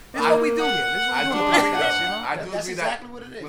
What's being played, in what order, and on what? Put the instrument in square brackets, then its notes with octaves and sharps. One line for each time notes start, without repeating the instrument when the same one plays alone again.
[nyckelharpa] A#3
F#5
D4
F#5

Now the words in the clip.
This, But this is I- what we do here. This is what I we do do on the agree, podcast, though. you know? I do That's agree exactly that what it is.